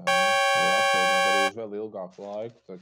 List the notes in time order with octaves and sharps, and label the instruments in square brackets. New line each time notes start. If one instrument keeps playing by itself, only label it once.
[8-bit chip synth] C#5 G5